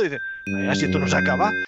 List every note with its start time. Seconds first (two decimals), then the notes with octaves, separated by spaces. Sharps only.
0.14 G6
0.47 G2 D#7
0.80 F#2 C7
1.14 G6
1.47 G6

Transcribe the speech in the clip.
Dice, si esto no se acaba.